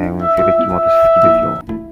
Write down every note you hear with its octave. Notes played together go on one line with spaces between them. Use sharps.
E5
E5